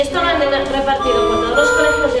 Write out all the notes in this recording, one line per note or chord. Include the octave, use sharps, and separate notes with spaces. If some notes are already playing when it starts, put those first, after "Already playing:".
C#4 G4
E4 G#4 D6
D4 A#4 B4 F6